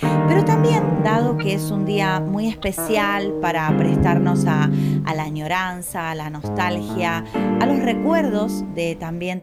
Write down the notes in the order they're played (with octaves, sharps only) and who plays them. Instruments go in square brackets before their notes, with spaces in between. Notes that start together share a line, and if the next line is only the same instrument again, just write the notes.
[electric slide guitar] D3 G3 A#3 D#4 [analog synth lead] D#3
[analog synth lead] D#3
F3
E3
D#3
E3
D#3
D3
D#3
[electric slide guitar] D3 G3 C4 F4 G#4
[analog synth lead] G#2
A2
[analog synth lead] A#2 [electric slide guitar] G3 A#3 D4 F4 A4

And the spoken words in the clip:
Pero también, dado que es un día muy especial para prestarnos a la añoranza, a la nostalgia, a los recuerdos de también